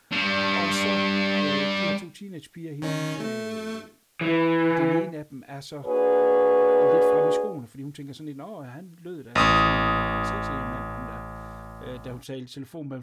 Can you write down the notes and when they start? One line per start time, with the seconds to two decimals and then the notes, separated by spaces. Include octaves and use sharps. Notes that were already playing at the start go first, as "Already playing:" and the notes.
0.12 G3 D4
2.82 D#3 C#4 D#4
3.20 A3
4.21 E3
5.85 A#3 D4 F#4 G#4 B4 C#5
9.35 A1 D#6